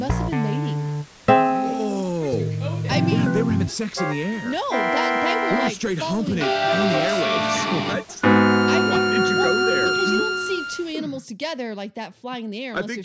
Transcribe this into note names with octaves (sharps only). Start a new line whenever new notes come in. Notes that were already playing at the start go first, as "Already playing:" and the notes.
A#1
D3
C4 G#4 E5
A2 D#3
C3 F3
B4
G2
G4 C5 C#5 F5
A#5
B3 E4 A#4 E5 G5 C6
D4 G4 E5 F5
A3 D6
C#2 G2
G#2 B3 F#4 F6